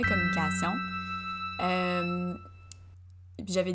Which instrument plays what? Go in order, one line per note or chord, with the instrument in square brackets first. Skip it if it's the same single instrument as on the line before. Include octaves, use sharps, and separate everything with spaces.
[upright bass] F#2 [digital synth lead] E6 [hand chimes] G6 B6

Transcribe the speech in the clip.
et communication. Euh, j'avais